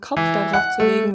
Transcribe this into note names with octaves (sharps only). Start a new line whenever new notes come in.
E3
F#5
A3